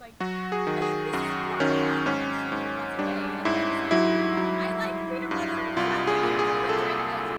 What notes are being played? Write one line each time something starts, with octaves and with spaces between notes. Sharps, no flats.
F#3 F#4
G#4
D#3
G#4
F#2 F#4
D#3 C#4
G#2 C#4
G#2
G3 D4
G#2 E4
F#3 E4
F#3
F#3
G2
C2 F4
G#4
A#2
G#4
C2 A4